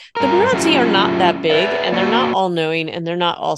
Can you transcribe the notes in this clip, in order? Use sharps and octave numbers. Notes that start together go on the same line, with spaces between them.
G2 A#4
F#3 A3 C#4 E4 F4 G4
B4 D5 E5
A#3 F#4 B4 D5